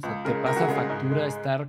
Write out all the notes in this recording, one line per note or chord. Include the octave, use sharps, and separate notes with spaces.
C#2
C#3 G#3 A#4
C#2 A#4
F#4
G#4
C#3 G#3
G#4
G#2
G#3